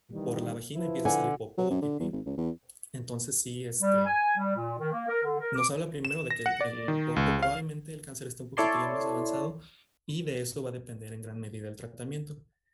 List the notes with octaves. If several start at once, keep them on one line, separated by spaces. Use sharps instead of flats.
D#3 E3 G3
F3 E4 B4
D3 G#5
F#3
F#2
D3
E2
G#1
C#2
E2
G3
G#5
G3
A#2
D#3
A#3
A#4
D3
A#4
D6
E7
A#6
F#5
D5
D#3
C#2
F5
E4 A4 C#5 D5 A5 C6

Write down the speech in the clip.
por la vagina empiece a salir popó o pipí. Entonces sí, este, nos habla primero de que el, probablemente el cáncer está un poquito ya más avanzado y de eso va a depender en gran medida el tratamiento.